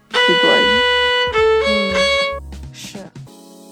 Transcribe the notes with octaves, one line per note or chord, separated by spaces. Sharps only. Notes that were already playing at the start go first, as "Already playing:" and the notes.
B4
A4
C#5
C#5